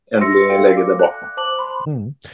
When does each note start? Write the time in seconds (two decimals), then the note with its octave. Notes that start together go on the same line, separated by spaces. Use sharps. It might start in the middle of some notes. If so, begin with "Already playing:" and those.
0.21 F#4 E5 C6 E6 A#6 C#7
0.49 A4 D5 F5 G5
0.77 D6
0.99 F#6
1.37 C5 A5 D6 F#7
1.59 B5 C6